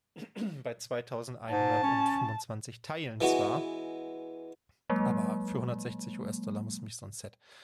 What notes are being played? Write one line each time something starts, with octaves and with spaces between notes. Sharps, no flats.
G#2 A5
C#4
E3 G#3 B3 F#4
F#3 G#3 A#3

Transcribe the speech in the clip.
bei 2125 Teilen zwar. Aber für 160 US-Dollar muss mich so ein Set